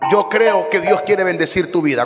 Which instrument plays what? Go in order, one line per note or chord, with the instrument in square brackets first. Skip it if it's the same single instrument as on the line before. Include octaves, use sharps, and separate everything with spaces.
[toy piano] E4 G5 A5 A#5 C6
D#5 F5 A#5
C#5 D5 F5 F#5